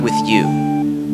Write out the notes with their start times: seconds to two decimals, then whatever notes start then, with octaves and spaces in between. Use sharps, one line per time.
0.07 A5
0.25 A5
0.43 G5